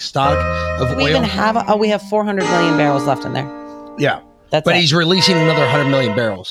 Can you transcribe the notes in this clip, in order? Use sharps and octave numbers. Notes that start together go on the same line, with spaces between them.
E2 C5 D#5 E6
G3
A#3 D4 G#4
B4 E5 A#5 C6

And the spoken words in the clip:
stock of Do we oil. even have? Oh, we have four hundred million barrels left in there. yeah. That's but it. he's releasing another 100 million barrels.